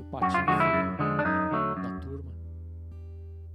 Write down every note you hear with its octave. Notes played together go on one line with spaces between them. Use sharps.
F#2 F#4
F4
D3 F3 G#3 F#4
E4
F#2
D3 F3 G#3
D4
F#2 D#4
D3 F#3 A3
F#2